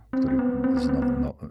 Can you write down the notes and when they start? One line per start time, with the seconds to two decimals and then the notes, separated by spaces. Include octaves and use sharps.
0.13 C4
0.28 C4
0.39 B3
0.64 C4
0.77 B3
0.89 C4
1.02 B3